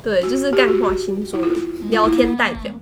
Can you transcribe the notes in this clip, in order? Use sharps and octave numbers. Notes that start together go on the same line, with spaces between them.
F#4
G4
F#4
F#4
E4
F4
F4
E4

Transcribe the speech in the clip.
对，就是干话星座的聊天代表。